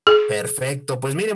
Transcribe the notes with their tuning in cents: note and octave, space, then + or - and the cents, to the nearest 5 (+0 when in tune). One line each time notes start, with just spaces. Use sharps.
G#4 +30